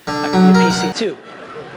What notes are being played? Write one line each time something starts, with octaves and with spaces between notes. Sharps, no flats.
D3
F#3
A#4
F#5